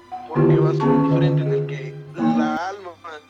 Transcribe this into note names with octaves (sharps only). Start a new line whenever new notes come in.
F#5
D3 D#3 B3 E4 F4 G4
D#3 B3 C#4 G#4 A5 C#6
D3 D#3 F4 D#5
G#4
E3 A#3 B3 D#4